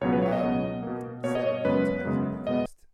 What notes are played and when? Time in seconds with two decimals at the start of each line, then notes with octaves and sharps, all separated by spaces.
0.01 C#2 B2 F#3 B3 C#5
0.12 B4
0.22 C#5
0.33 D#5
0.43 C#2 B2 F#3 B3
0.83 B2 A#3
1.24 B2 A#3 C#5
1.35 D#5
1.47 C#5
1.64 F#2 C#3 G#3 B3 B4
2.05 F#2 C#3 G#3 B3
2.47 B2 G#3 B3 D#5